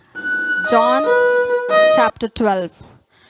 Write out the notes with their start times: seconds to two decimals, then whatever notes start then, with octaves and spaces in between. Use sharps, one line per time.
0.17 F#6
0.67 D#5
1.05 B4
1.70 D#5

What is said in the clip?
John, chapter 12.